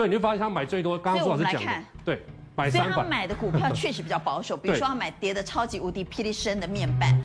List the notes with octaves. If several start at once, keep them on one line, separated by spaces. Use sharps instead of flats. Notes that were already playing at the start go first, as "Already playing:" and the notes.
F3
E3
D3
D3
C3
C#3
D#3
E3
D#3
D#3
C#3
D#3
E3
F#3
F3
E3
C3
B2
C3